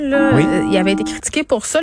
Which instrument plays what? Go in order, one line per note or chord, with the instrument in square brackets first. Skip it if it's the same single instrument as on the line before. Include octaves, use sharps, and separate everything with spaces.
[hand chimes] A3 D#4 G5 B5 D6 F6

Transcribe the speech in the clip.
Là. Oui. Euh, il avait été critiqué pour ça.